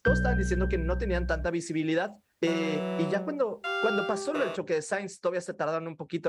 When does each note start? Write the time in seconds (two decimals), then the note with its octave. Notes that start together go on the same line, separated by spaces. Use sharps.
0.05 B1 G6
2.45 E3 F#3
3.64 G4 F5
4.33 C3 D#3 E3